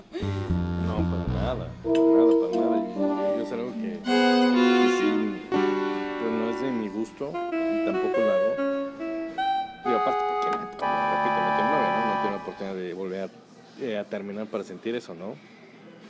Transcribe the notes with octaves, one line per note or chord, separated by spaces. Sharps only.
G2
F2
F2
B1
E4 A#4
A#3 E4 F4
G3 D4
B3 G#4 C5 F#5
F4 F#4
D#4
G3 D4 F#4
F4
E4
F#4
C#5
C#4
E4
G5
G#4 F#5
D2 D5 G5 G#5 B5